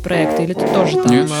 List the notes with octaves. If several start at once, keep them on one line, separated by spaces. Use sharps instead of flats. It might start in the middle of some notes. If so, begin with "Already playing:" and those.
D#2
D2 A2 D3 F3 G3 A#3
F#4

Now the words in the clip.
проекты, или ты тоже там? Нет, а,